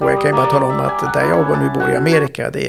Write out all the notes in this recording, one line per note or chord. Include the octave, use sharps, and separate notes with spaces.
G3
D#6
A#3
D5
E5
G#5
F#5
E4
C#4
A5
F#4
C#5